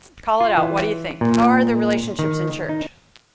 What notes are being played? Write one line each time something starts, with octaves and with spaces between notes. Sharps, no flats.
F4
E3
A#2
D#3
D#4